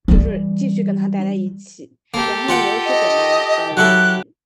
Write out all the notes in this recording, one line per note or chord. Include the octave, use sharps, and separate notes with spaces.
E3 G3
A#3 G4 A4
F4 F#5 G5
D#5
F#3 E4 G4 A4 F#6